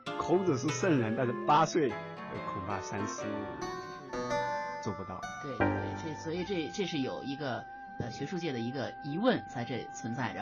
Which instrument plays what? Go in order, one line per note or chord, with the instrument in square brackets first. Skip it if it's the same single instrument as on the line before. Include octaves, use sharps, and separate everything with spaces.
[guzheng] D4 F4 [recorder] G#4
[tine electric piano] B2
[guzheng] A4 B4 D#5
[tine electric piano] G#3 G4 [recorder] C#5
[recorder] F4
[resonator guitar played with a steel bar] E3 E4 G#4 B4
F#3 A3
E3 F#3 D#4 C5
F#4 A4 D#5
A3 C4 F4 A#4
C#4 F#4 A#4 D5
[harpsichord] F#4
B2
D4
F#5
[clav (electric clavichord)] G1 D3 G4 A#4 G5 G#5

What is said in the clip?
孔子是圣人，但是八岁。呃，恐怕三思，就是做不到。对对对，这所以这这是有一个呃学术界的一个疑问在这存在着。